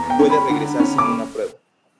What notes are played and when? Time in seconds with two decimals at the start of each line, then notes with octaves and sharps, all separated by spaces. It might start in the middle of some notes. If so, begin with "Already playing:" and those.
Already playing: E2 A#5
0.10 G5
0.19 C#4
0.30 B5
0.49 D3
0.80 C#4
0.98 D6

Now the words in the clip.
puedes regresar sin una prueba.